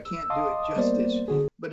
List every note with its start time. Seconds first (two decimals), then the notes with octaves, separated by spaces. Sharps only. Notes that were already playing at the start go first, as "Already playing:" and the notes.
0.05 E6
0.30 D#5 F5 A5 C6 D6 D#6
0.76 G3 A#3 B3 C5 D5
1.28 D3 F#4 G#4